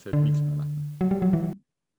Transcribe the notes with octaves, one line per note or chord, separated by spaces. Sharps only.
D3
F#3
G3
F#3
E3